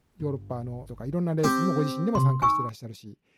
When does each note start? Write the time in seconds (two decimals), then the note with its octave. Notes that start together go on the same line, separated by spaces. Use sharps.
0.20 G1
1.44 E3 C4 G4
2.15 C3 C6
2.42 D2 D#4 G#5 C#6 E6